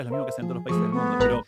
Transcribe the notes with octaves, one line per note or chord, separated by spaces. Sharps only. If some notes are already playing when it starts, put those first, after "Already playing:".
A#4 C5 E5
F3 G#4
F3 G#3 A3 G#4 C#6 D#6
B3 C#6
A1 G#3 B4 A#5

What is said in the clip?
es lo mismo que hacen en todos los países del mundo, pero,